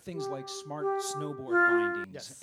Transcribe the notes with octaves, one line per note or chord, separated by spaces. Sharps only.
G4
G4
F4